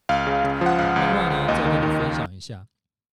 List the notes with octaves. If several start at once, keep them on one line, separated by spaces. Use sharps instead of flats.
C#2 F5
C#3
C#3
F3 F#5
C#2 F5
C#2
C#2
C#2
D#2 D#5
D#3
D#3
D#3